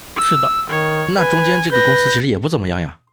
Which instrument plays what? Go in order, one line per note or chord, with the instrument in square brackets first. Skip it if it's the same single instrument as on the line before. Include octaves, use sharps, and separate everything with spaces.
[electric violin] E6
[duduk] D#3 [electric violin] C#5
[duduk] B4 [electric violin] G#5
[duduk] B4 [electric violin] G6 A#6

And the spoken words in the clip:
是的，那中间这个公司其实也不怎么样呀。